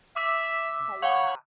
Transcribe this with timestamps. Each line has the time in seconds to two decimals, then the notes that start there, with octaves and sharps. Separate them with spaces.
0.16 E5 D6 E6 B6
1.02 C#5 F5 F#5